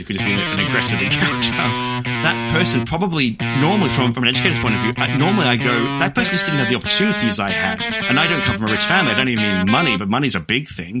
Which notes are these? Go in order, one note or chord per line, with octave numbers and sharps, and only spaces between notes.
A#2
B2
F3
D#3
D3
C3
B2
A#2
C3
D3
D3
B2
A#2
B2
B2
A#2
A#2
B2
A#2
B2
B2
B2
C3
B2
C#3
F#3
G3
G#3
A3
A#3
A3
G3
G3
G#3
G#3
C4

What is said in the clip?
It could just be an aggressive encounter that person probably normally from, from an educator's point of view, I, normally I go, that person just didn't have the opportunities I had. And I don't come from a rich family. I don't even mean money, but money's a big thing.